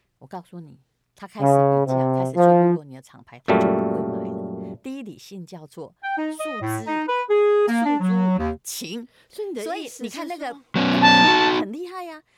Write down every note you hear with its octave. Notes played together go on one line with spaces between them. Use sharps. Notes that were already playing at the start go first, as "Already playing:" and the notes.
C#3
C3
F3
F#2 A#2 G3 A3
G5
D#4
D#5
A2
D#4
B4
G#4
A#3
D4
F#3
D#2
F#3 B3 C#4
A5
D#4 F#4